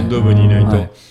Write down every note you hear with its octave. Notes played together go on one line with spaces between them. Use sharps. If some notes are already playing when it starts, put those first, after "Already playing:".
Already playing: A#1 A#2
G#2 G#3